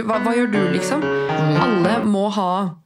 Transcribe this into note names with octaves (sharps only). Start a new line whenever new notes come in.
B3
D3
F#3
C#3
D#3
F3
A2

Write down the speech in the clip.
Hva, hva gjør du, liksom? Alle må ha